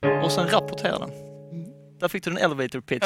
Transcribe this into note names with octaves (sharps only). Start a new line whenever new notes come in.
D3 G#3 F4 C#5